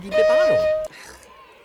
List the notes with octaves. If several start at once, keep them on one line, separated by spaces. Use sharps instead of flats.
D#5